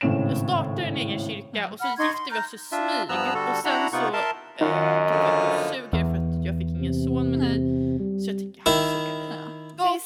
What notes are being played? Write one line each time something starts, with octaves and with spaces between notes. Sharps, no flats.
G#1 A2 C#3 C#4 E7
F#5 B5 F6
D#4 C6 C#6 G#6
C6
A#5 F6 G6
D4 F4 E5
G2 F3 B3 A#5 E6 F#6
D3 G3 F#4 A4
D4 E4 F#4 F#5 A#5 B5
C3 B3 D#4 F4 F#5 C#6
A#4 E5 A5 C6
F#2 D#3 F4 D#5 F#5
D3 F3 B3
E2
C3
G3
D#3 E4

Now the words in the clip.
Jag startar en egen kyrka och så gifter vi oss i smyg och sen så eh, tycker jag att du suger för att jag fick ingen son med dig. Så jag tänker halshugga dig. Ja. Go Visst.